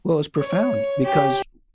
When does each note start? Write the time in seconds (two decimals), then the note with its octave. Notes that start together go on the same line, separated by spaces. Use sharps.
0.37 C#5
1.05 G4